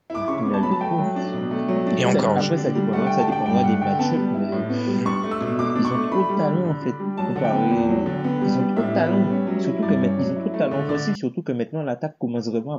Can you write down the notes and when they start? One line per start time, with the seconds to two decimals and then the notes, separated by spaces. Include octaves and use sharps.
0.10 E4 D6
0.28 C#3 C#6
0.46 B3
0.54 A5
0.63 F#3 B5
0.72 A5
0.80 A3 G5
0.98 F#3
1.16 D4
1.33 B2
1.51 A3
1.68 F#3
1.87 D4
2.05 G3
2.22 D3
2.40 D3
2.58 D4
2.75 G3
2.93 A3 F#5
3.07 D3 G5
3.19 A5
3.28 D4 G5
3.46 G2 G5
3.64 A3 F#5
3.81 D3 G5
3.99 B3 A5
4.16 G3
4.34 E4
4.52 A2
4.69 B3
4.87 G3
5.06 D4 C#6
5.24 A3
5.31 E6
5.41 B2
5.59 B2 D6
5.75 D4
5.85 C#6
5.94 A3
6.12 D4 B5
6.29 G3
6.47 D3
6.64 D3
6.82 D4
7.00 G3
7.18 F#3 A5
7.35 D3 F#5
7.44 G5
7.53 B3
7.71 E2
7.89 F#3
8.06 D3
8.24 B3
8.41 G3
8.59 D4
8.76 A2 E5
8.94 B3
9.12 G3
9.30 C#4
9.47 F#3
9.65 E4
9.82 G2 D5
10.01 C#4
10.19 F#3
10.36 E4
10.54 A3
10.71 D3
10.89 D3 D5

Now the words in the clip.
la finale de conf. puis, ça- encore, après, ça dépendra, ça dépendra des match-ups, mais Mm. ils ont trop de talent en fait comparé. Ils ont trop de talent. Surtout que ils ont trop de talent offensif, surtout que maintenant l'attaque commence vraiment à